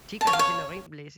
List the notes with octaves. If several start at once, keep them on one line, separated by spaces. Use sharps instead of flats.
A5
C#5
F5
C#5